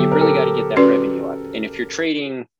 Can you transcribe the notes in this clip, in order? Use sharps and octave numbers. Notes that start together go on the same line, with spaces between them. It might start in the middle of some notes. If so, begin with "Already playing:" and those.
Already playing: D3 F#3 B3 G4 A4
A#4
G4 A4
C#4 F#4 B4 D5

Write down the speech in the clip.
you've really got to get that revenue up. And if you're trading,